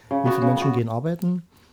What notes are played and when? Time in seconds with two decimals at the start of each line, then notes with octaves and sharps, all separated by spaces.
0.11 C#3
0.26 B3 F#4
0.42 C#3
0.57 B3 F#4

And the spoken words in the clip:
wie viele Menschen gehen arbeiten,